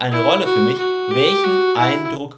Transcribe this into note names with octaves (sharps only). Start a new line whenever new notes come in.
E4
F#4
F#4
G4
F#4
E4